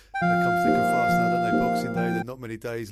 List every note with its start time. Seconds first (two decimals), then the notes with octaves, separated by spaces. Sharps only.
0.15 G5
0.22 F3 F5
0.65 A#3 D#4 G4 C5
1.09 F3
1.52 A#3 D#4 G4 C5
1.96 F3 G5